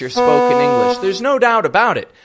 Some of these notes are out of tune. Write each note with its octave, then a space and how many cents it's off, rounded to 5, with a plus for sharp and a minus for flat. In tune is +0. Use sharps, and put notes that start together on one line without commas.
B3 -5